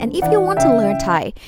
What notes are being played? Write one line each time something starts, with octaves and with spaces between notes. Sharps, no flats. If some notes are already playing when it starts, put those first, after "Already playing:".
Already playing: E1 D2
E3 D5 F#5
C#3 E5 G5